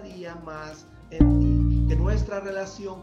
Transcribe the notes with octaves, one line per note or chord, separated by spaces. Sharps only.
A#1 D4